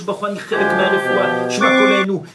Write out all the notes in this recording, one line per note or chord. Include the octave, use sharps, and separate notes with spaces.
D2 F3 G#3 G4 G#6
B2 F3
C4 C#6 D6 F#6 A6 C7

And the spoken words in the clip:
ברוך הוא, אני חלק מהרפואה, שמע קולנו,